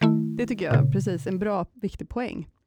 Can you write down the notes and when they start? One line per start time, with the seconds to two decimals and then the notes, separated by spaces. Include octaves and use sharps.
0.01 D#3 A3 E4
0.71 A#2 C#3